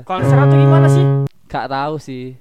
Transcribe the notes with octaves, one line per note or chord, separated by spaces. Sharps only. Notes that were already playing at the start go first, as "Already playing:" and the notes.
C#3